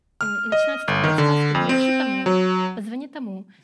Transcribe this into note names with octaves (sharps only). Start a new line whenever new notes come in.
F6
D#5
G1
D#3
D3
F2
C4
F#3